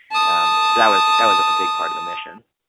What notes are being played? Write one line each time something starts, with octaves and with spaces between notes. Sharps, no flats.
A5 D#6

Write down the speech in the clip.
Um, so that was that was a big part of the mission.